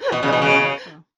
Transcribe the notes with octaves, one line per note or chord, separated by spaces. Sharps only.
B2
C#3
B2
C#3